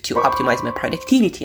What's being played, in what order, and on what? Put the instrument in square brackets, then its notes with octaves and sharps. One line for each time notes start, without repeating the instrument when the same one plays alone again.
[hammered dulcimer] C5 B5 C#6 D6